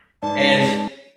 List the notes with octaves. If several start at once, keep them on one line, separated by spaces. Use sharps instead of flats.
G#2 B4 D5 A5